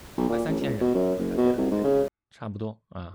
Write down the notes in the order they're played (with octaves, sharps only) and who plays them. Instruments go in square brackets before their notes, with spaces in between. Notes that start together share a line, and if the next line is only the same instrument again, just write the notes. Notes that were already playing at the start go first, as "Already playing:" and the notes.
[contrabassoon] B1
A#2
A1
C#2
B2
F#2
F#1
B2
C2
G#2
C#3